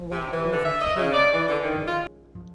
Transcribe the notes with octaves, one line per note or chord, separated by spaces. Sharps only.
C3
E3
D3
E5
D#5
C#3
D5
E3
D3
D#3
F4